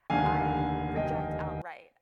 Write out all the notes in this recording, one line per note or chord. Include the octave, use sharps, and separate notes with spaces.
F1 D#2 D3 F5 G#5
F1 D#2 D3 D#5 G5